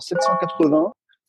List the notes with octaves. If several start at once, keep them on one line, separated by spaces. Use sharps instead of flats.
C5 E5 G#5 C#6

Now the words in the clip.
780